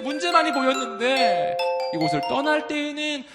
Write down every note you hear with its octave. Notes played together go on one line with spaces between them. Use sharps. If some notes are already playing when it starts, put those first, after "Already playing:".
Already playing: C5
G6
F5 F6
F6
G4 E6
C5 F5
C5 A5
G5
F5
A#5
A#4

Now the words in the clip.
문제만이 보였는데 이곳을 떠날 때에는